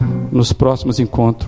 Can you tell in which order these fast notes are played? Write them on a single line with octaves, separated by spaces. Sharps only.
B2 A#3 F#3 C4